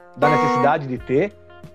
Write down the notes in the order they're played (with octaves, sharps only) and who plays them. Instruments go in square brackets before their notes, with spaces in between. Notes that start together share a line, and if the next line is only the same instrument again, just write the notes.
[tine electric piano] B3 C7 [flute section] A#4 C#6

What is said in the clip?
da necessidade de ter.